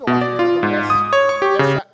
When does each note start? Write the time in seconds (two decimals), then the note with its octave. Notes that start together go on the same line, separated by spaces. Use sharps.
0.07 B2
0.21 D5
0.39 F4
0.63 G#2
0.90 D#6
1.13 C#5
1.29 C#6
1.42 G4
1.59 C#3